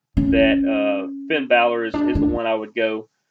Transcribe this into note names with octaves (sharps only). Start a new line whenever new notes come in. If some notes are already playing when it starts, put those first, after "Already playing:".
C#4
D4
D4